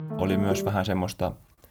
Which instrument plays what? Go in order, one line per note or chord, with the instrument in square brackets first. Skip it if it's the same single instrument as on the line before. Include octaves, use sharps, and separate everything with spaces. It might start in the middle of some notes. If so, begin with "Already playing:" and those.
Already playing: [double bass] D#3
[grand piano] A3
A3
G3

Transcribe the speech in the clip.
oli myös vähän semmoista